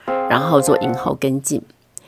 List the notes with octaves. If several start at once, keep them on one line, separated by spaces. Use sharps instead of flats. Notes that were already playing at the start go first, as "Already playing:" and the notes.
C4 G#4 F5
A5
F#5